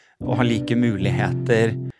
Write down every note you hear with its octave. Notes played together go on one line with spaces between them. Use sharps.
C2 B2 G3 B3 D4
F2 C3 F3